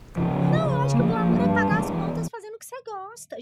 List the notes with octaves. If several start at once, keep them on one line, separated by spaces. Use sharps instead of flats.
C#3 F3
C#3
A#3
F3
G2
E3 G#3 B3